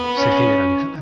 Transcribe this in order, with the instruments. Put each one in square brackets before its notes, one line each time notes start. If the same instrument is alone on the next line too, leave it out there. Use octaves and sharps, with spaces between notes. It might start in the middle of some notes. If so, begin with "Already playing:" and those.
Already playing: [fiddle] B3
[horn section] C#4